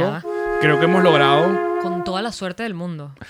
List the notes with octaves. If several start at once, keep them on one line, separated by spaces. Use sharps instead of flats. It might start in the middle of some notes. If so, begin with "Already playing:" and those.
F4 G#4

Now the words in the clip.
Ya. Creo que hemos logrado. Con toda la suerte del mundo.